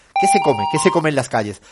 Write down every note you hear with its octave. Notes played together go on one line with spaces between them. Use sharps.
G5
A#5
A#5
C6